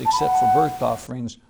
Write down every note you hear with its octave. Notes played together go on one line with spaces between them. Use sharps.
A5
B5
F#5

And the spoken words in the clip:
except for burnt offerings,